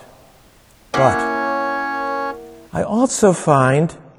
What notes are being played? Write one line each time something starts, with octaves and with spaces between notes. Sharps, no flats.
A#3 C#4 E4 C#5 F#5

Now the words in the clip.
but, I also find,